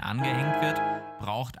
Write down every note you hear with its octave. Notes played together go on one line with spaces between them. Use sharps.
G#2 D#3 E4 E5 G#5